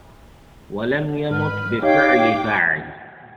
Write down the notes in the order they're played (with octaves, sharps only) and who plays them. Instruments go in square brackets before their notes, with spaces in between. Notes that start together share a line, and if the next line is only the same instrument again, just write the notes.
[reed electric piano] G#2 [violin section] B4 [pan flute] F6
[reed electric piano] D#4 G4 [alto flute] C#5 [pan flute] F5 [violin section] G5 D6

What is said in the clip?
ولم يمت بفعل فاعل.